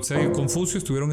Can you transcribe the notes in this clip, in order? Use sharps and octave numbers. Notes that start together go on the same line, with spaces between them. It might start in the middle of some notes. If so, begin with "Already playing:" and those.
G2 A#2 E3 F3 G#3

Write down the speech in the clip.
Tse y Confucio estuvieron